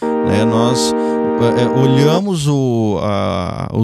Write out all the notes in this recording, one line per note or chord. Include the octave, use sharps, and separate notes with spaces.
A#3 D#4 G4 A#4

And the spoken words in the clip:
Né? Nós é, olhamos o, a,